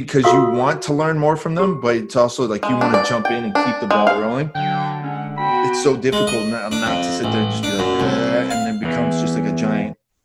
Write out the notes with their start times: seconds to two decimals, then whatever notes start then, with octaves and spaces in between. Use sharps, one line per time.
0.24 F4 F#4 A4 F5 C6 E6
1.59 G4
2.63 G#3
2.81 D4
2.94 D5
3.25 G5
3.55 D4
3.91 G#3
4.07 F5
4.55 D3 F#3 G5
5.03 G#3 C#4 F#5
5.37 B3 F#4 G5 B5
6.13 G#3
6.27 D#5
6.72 D4
6.86 F2
7.24 A1
7.63 D4
7.79 F#2
8.00 C2
8.51 F5
8.83 E2 E3